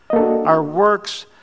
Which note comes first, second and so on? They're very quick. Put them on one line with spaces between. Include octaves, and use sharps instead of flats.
D#5 A#3 A4 D4 F#4